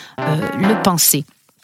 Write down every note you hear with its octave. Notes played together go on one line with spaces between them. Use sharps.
C3 D4
C#4
E3 F#3 C4 D4 F4 B4